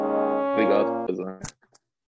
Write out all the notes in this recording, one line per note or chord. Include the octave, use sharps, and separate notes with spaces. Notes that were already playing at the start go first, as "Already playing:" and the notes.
Already playing: D#2 D#3 G#3 C#4
A#2 A#3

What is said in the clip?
Navigator sein.